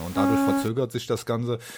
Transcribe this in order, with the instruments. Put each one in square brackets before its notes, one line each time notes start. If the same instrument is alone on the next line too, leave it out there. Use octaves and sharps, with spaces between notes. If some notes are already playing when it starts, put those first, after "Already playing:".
[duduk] C#4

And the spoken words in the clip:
Und dadurch verzögert sich das Ganze,